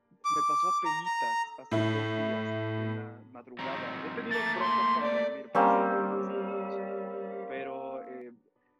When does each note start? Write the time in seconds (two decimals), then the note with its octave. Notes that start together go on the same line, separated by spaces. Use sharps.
0.25 D6
0.86 A#5
1.06 A#5
1.71 A2 E4
3.59 F#3 C4 D#4
4.31 A3 A#3 A6
4.60 C6
5.01 D5
5.55 G3 A#3 C4 C#4